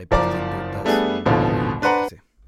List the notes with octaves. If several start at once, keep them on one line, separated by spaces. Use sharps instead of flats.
F#1 F3 D5 A#5 D6
G3 A3 B3 D4 G#4
A1 D#2 B2 D3 F3
D4 B4 C5 F#5 A#5